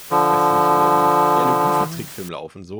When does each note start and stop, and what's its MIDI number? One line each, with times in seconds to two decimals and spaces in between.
0.11 1.84 50
0.11 1.84 53